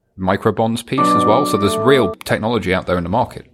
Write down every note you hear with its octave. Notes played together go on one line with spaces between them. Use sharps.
B2 F#3 D4 D6
A3